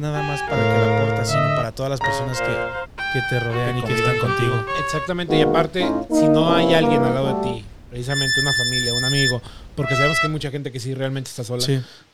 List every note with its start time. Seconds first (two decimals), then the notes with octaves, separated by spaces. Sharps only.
0.15 G4 G#5
0.51 A2 A#4 F5
1.29 D3 D#5 E5
2.01 C#3 A#5 A#6
2.33 A#2 C5 F5
2.98 G5
3.52 F#4
3.87 A4
4.26 G4
4.67 C#5
5.29 D#3 G#3 A#3 B3 F#4
5.79 A2 C#4 D#4 F4
6.10 A#3 D#4
6.45 C3 E3 A#3 C#4 E4
6.80 G2 E3 A#3
7.23 G3 A3 F#4 G4 A4
8.09 A6
9.81 E5